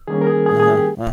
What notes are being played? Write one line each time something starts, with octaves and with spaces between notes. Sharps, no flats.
D#3 G3 A#3 C#4 G#4
A#4
G#4
G#4
G#4
G4